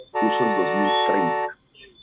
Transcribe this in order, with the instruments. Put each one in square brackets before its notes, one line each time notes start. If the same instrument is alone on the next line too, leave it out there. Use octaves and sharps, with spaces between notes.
[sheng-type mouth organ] F#4 A4 D5 A5 A#5